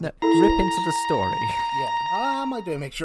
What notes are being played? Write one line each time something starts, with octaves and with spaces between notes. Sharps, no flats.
E4 A4 A#5